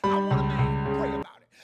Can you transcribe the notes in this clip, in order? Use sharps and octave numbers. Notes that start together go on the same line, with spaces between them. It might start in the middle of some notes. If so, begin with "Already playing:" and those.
G3 B5
C#2
C#2
C#3